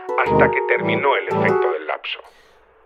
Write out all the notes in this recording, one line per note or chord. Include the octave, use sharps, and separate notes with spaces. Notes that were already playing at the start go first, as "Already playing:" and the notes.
Already playing: F#4
A4 B4
E2 C3 D#3 G#3 G#4 A#4
A2 E3 G3
A2 E3 G3 G4 A4
F#4 G#4